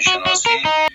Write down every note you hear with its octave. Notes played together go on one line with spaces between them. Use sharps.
F#4
F#4
A#4
D#4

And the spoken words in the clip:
شناسی